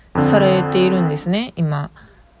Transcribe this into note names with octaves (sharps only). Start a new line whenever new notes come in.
F2 D3